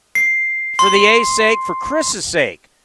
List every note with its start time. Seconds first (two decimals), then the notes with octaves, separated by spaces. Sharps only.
0.15 C7
0.79 C6